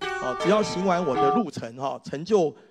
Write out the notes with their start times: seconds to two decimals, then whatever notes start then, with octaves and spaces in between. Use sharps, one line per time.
0.01 F#4 G4
0.40 G3 A#3 A4 D#5
1.14 D3 G#4 F#5 D6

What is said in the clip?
啊，只要行完我的路程哈，成就